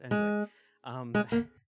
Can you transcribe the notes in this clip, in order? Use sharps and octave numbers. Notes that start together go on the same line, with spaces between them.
G#3
G#3
A#3